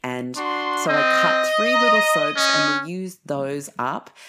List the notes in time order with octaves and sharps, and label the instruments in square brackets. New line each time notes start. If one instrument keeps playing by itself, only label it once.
[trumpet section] D4 F#4 C6
[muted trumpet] C4 [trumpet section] D#5
[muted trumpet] A#5
C#4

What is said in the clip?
And so I cut three little soaps and we used those up.